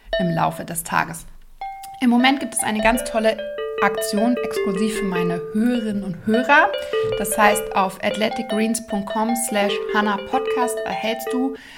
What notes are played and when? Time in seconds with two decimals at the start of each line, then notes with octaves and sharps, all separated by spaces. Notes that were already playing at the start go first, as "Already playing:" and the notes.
0.13 E5
1.61 G5
2.20 E5
2.40 E5
2.59 G5
2.79 E5
2.95 C5
2.99 D5
3.19 C5
3.39 D5
3.58 A4
3.78 A4
3.98 E5
4.17 D5
4.37 A4
4.56 G4
4.76 A4
4.96 G4
5.15 A4
5.75 C5
6.34 E5
6.54 D5
6.74 C5
6.93 A4
7.12 C5
7.32 D5
7.43 A4
7.52 C5
8.11 C5
8.31 G5
8.50 E5
8.90 E5
9.10 E5
9.29 G5
9.49 C5
9.62 G4
9.69 A4
9.89 G4
10.03 C5
10.18 C5
10.33 A4
10.47 A4
10.62 E5
10.77 E5
10.92 G5
11.07 E5
11.27 A4